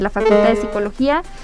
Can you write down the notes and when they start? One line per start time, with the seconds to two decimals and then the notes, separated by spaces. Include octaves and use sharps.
0.20 A3
0.25 A4
0.30 G#3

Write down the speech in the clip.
la Facultad de Psicología,